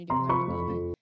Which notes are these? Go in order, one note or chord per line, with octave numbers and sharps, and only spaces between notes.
C3 A#5 C6
F3 B5 C#6
F2
F2